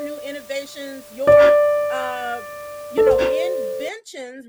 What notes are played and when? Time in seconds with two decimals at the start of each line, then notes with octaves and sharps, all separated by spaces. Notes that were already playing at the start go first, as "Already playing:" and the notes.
Already playing: D5
1.27 D5
2.97 A4
3.07 C5